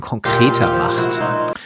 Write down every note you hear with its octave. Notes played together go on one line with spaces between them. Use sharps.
A#2 F4 G4
A#2
F4 G4
F3
F3 E4 F#4
F#4
A#2 D#4 F4